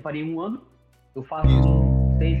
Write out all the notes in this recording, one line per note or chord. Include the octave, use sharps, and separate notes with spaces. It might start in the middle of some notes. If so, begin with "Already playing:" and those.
C2